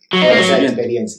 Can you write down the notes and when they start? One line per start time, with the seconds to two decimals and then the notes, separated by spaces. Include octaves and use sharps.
0.13 F#3
0.22 D#4
0.30 A#3
0.39 F#3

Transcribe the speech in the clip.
toda esa experiencia.